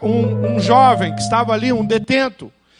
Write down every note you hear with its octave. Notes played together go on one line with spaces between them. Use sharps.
A2 G#3 A4
B4
D5
D5
F5
C#2 C#3 G#3